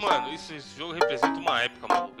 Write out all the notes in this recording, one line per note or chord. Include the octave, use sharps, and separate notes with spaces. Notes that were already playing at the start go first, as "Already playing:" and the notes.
F#3 D4
A#4 D5 G5
C#4 D#4 E4
G5
F3 B3 F4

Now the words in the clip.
mano, esse, esse jogo representa uma época, maluco.